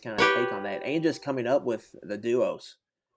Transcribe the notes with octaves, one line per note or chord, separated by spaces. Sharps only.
G4 B4 C#5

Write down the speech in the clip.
kind of take on that, and just coming up with the duos